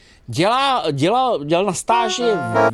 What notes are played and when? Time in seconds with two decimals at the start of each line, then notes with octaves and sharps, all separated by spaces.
1.90 F#4
2.21 F3 F4
2.54 A3 A#3 C4 C#4 E4 A#4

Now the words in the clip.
dělá, dělá, dělal na stáži v,